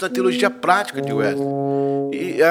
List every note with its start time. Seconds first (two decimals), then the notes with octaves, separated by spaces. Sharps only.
0.11 B3
0.95 C#3
1.36 C#3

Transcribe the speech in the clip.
na teologia prática de Wesley. E,